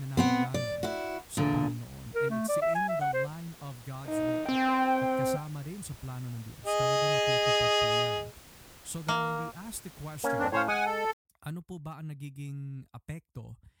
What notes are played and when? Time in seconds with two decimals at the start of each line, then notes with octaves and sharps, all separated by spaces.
0.17 B3 C4 F#5
0.54 D5
0.83 E4 F#4
1.37 E2 A#2 D3
2.15 A#4
2.30 A3
2.49 D5
2.62 E5
2.75 G#5
2.88 E5
3.01 F#5
3.13 C5
4.08 D#4
4.49 C4 G5
6.66 G#4 D#5
9.08 A#3
10.24 A#3 C#4
10.39 F2 C4 D4
10.52 A2 C#4 C5 C#5 F5
10.68 G#3 F#5 G#5
10.86 A4